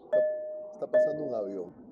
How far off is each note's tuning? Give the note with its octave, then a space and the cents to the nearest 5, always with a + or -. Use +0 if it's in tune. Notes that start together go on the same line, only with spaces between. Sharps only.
D#5 -25
D#5 -15